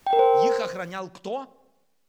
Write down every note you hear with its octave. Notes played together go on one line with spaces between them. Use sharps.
G5
A#4
C5